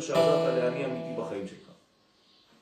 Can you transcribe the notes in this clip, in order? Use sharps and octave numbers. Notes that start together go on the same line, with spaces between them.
E3 D4